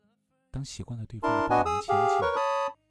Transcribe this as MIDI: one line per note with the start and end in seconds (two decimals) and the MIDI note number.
1.23 1.46 62
1.23 1.46 64
1.23 1.46 70
1.23 1.46 81
1.23 1.46 84
1.50 1.62 59
1.50 1.62 62
1.50 1.62 66
1.50 1.62 71
1.50 1.62 75
1.50 1.62 80
1.65 1.80 68
1.65 1.80 87
1.65 1.80 88
1.89 2.20 67
1.89 2.20 68
1.89 2.20 77
2.22 2.36 70
2.22 2.36 71
2.22 2.36 73
2.22 2.36 85
2.36 2.67 73
2.36 2.67 81
2.36 2.67 83
2.36 2.67 87